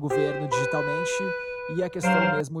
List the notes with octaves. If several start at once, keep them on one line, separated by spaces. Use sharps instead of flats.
G4 C5
B4 B5
G2 F#3 C5 F5 D7